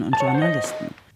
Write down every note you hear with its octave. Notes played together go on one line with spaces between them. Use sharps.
A5
C#5
F#5
C5
D#5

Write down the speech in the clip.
und Journalisten.